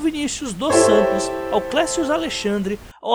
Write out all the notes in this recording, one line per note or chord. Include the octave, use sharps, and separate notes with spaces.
E4 G4 A4 C5 C#5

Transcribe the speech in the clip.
Vinícius dos Santos, ao Clécius Alexandre, ao